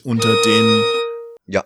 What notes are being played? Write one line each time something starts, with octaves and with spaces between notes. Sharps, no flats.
A#4 D#6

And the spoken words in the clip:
unter den Ja.